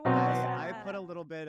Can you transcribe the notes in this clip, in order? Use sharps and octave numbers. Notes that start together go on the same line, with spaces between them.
B2 F#3 C4